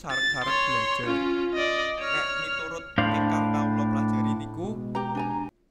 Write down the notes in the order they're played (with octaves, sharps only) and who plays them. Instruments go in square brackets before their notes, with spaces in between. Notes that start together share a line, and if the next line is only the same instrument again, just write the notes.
[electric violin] A6
C#5 C6
C#4 F4
D5 D#5
C#5 F6
[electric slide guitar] A2 D4 C5 F5
[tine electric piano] B2 G#3
[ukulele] G4 A#5
D4 G#5 A#5